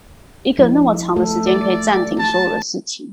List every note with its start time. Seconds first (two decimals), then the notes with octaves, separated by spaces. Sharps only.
0.59 F3 G#3 E4
1.16 A3 A4
1.46 A4 D5
2.19 A3 A5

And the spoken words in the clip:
一个那么长的时间可以暂停所有的事情。